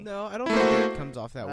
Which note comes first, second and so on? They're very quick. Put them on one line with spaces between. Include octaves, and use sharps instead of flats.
E4 A3 A#3 C5 F#4